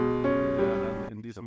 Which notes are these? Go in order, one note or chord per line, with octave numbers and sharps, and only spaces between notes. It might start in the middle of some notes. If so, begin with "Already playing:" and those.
Already playing: B2 G#3
C#4
G3